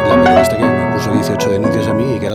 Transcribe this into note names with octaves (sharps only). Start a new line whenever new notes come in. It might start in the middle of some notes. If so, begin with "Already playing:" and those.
Already playing: E1 E2 B2 C#5
E2 B2 C#5
F#5
E1 E5
E2 B2 C#5
E1
E2 B2
F#1 B4
E2 C#3 E3 C#5
F#1 C#5